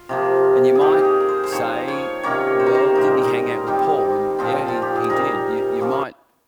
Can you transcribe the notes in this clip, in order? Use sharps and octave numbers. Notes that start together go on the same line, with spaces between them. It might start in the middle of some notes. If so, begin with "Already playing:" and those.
Already playing: F4
C3 F3 A#3
G#4
D#3 A#3 D#4 G4
G#4
A#4
A#4
C5
C5
F3 C4 D#4 C#5
C#5
C3 D#3 A#3 C#4 C#5
C5
A#4
C5
A#2 G#3 D#4 A#4
D#3 G3 C4 D#4
A#2 F3 C4
F4
G4
G#4
A#2 G3 C4 D#4 A#4
F3 A#3 C#4